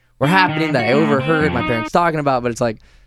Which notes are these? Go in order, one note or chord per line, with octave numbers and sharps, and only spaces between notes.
D4
D#3
F#4
A2
C4
F2
D#4